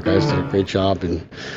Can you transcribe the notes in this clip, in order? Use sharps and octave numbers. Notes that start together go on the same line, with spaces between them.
E3
D3
C#3